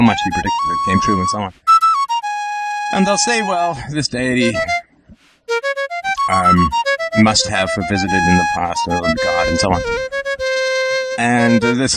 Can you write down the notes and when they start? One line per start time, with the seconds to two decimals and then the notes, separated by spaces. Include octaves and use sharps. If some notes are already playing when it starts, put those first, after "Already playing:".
0.05 G5
0.18 G#5
0.31 G#5
0.46 A#5
0.59 C#6
1.67 E6
1.82 E6
1.94 C#6
2.09 A#5
2.23 G#5
4.40 C5
4.54 E5
4.67 F5
5.49 A#4
5.63 C#5
5.76 C#5
5.90 F5
6.03 G5
6.17 C#6
6.31 C#6
6.44 E6
6.57 C#6
6.72 A#5
6.85 C#5
6.99 E5
7.11 E5
7.26 C5
7.39 C5
7.53 E5
7.66 E5
7.80 F5
7.94 G5
8.07 G#5
8.75 A#5
8.89 G#5
9.02 E5
9.17 C5
9.72 C5
9.85 A#4
9.97 C5
10.11 C#5
10.24 C#5
10.39 C5
11.37 C#5
11.48 C5
11.61 A#4